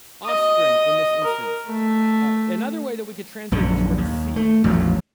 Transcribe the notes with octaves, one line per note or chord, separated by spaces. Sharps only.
D#5
A#4
A3
A#1 F#2 D3
D#2
A3
A1 E2 F3 F#3